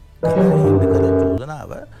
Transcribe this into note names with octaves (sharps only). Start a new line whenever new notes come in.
E3 B4 D#5
F#3 G4 B4
D#3 G4
G2 G4
F#2 G4
A4